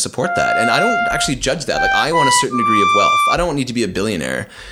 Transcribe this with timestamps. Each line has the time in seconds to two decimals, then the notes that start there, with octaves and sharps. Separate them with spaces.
0.22 F5
1.76 G5
2.14 B5
2.53 D6